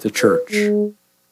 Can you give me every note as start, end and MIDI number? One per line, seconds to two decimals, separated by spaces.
0.20 0.39 71
0.52 0.84 56